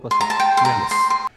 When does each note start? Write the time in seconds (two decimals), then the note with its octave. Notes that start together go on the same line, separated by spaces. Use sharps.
0.11 C6
0.21 A#5
0.30 A5
0.40 G5
0.57 C6
0.65 A#5
0.91 C6
1.10 C6